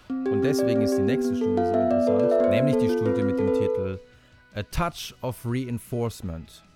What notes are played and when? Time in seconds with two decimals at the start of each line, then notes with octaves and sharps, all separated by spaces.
0.10 C4
0.26 G4
0.42 C4
0.59 G4 D5
0.76 C4
0.92 G4
1.08 B3
1.25 B3
1.41 A4
1.57 F4 F5
1.74 B3 E5
1.90 B3 D5
2.07 A4 B4
2.20 D5
2.23 F4
2.31 E5
2.40 B3 C5
2.56 B3
2.73 A4
2.89 F4
3.06 C4 B4
3.22 C4
3.39 A4
3.47 B4